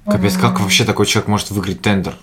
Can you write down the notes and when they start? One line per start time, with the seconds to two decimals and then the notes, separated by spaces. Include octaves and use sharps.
0.08 G#3
0.17 F#3